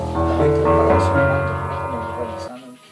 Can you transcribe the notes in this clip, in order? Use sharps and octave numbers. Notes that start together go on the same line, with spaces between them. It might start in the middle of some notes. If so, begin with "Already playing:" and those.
Already playing: E1
E2
D3
E2
F#2
C#3